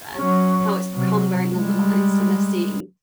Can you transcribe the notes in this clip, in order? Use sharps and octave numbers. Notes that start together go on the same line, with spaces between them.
F#3 C#4
C3 F#3
G3 G#3